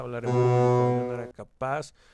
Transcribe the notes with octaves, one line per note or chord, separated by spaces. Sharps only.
B2